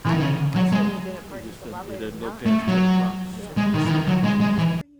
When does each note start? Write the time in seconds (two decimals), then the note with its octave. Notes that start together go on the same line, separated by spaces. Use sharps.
0.06 E3
0.14 D#3
0.22 C#3
0.55 F#3
0.72 G#3
2.46 A3
2.68 F#3
3.57 G#3
3.74 D#3
3.85 E3
3.90 D#3
4.08 F#3
4.24 G#3
4.41 G#3
4.58 E3